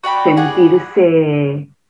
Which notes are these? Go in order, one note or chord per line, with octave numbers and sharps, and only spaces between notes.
F#4 D5 G5 B5
G4 G#4 F#5